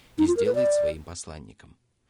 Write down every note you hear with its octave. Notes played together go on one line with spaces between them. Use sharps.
D#4
F4
A#4
B4
D5